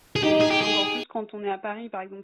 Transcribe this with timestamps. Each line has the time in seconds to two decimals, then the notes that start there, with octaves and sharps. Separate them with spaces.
0.16 G#4
0.23 D#4 G4
0.41 G#4
0.51 G4
0.61 G#4